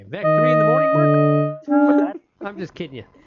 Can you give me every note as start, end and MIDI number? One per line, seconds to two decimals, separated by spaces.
0.24 0.81 51
0.24 1.59 75
0.94 1.50 50
1.69 2.06 61
1.69 2.04 62